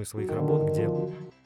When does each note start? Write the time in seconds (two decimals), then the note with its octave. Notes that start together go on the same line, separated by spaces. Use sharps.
0.18 F#3
0.29 D#3
0.38 D3
0.48 D#3
0.58 D#3
0.78 F3
0.98 F#3